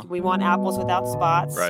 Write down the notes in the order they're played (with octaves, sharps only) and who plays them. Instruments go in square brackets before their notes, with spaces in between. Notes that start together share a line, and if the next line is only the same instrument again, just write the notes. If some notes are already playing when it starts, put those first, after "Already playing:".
[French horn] B2 [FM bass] G3
[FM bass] A2
D3